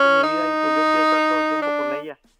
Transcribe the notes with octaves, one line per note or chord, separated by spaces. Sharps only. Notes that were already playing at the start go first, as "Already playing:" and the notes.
Already playing: C#4
D#4
D4